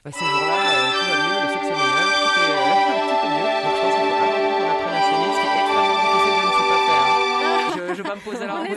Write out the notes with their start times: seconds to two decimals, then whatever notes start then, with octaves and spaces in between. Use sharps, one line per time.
0.16 D4 G4 B5 E6
0.56 E6 A6
0.96 D6 G6
1.74 D6 G6
2.54 G5 B5
2.93 E5 A5
3.33 A3 D4 G4
4.90 G5 B5
5.29 G5 B5
5.69 A5 D6
6.49 B3 G4